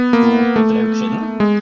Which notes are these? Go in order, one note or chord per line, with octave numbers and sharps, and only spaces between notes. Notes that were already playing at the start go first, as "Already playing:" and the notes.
Already playing: B3
A#3
A3
G#3